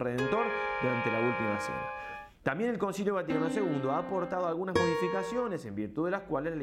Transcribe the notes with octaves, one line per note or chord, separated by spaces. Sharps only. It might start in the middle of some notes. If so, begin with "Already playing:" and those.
G#4 A#4 C5 D5 G#5
C4 D4 C5
A#4 C#6 G#6